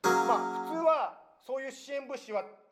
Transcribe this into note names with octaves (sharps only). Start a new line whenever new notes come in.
F#3 A#3 C#4 G#4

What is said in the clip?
まあ、普通は、そういう支援物資は